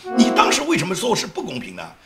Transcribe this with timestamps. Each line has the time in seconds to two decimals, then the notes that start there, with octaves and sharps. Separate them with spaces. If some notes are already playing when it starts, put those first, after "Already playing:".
0.06 F#4
0.09 A#3
0.13 C4
0.17 E4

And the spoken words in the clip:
你当时为什么说是不公平呢？